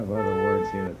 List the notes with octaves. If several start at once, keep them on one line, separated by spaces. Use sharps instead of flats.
A4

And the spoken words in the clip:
of other words here that